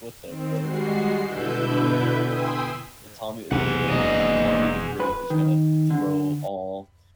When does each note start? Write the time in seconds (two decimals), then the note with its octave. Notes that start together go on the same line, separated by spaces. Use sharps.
0.25 D#3 C4
0.58 G3 G#3 F#4 C7
1.22 B2 D3 E4 B4 E5 G6
2.21 G5 G#5 B5 C6 D#6 E6
3.51 B1 E2 C3 G#4 F#5
3.90 E1 F#3 A#3 D4 D#5
5.00 B4
5.30 D#3
5.90 D3